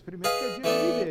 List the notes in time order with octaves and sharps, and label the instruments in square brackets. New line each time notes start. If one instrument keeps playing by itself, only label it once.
[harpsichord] G#4 B4 D#5 F5
E3 A3 B3 D4